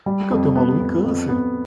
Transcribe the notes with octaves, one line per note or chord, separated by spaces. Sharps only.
G3
F2
B3
F2
F2
B3